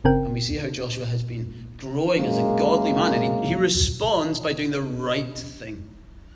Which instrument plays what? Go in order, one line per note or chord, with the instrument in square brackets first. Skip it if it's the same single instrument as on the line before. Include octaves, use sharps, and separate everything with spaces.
[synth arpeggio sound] G1 C#3 C4 A#4 G5
[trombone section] F#2 G#3 A#3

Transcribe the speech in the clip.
And we see how Joshua has been growing as a godly man. And he, he responds by doing the right thing.